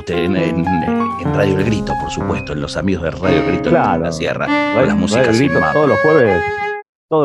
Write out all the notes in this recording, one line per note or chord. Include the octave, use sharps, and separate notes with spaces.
F4
E3
G#5
A#3
C#6
D3
G#3
G#5
G2
D#7
C#3 D#4
B3
D4
G#3
G#4
C#5
C#5
G#4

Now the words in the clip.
usted? En, Radio El Grito, por supuesto, en los amigos de Radio El Grito claro, de la Sierra, con las músicas Radio sin mapa. Todos los jueves, todos